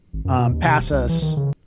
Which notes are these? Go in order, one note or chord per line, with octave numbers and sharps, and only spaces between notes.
G#1
F#2
B2
D#2
C3
D1
C2
E3
D#3
C#3